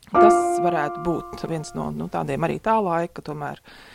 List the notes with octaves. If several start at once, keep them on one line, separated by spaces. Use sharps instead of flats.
F4 F5 D6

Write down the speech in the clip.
tas varētu būt viens no nu, tādiem arī tā laika, tomēr